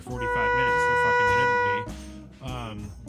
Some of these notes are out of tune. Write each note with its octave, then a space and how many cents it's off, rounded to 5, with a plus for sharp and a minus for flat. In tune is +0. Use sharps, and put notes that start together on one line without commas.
B4 -20